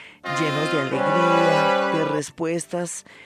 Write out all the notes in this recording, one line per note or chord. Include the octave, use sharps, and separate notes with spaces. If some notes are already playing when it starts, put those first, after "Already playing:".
C4 F4 D#5
G3 C#4 B4 C5